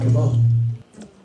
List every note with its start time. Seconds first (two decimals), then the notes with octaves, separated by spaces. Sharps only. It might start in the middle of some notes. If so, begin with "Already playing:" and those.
Already playing: A#2 C4
0.32 A#2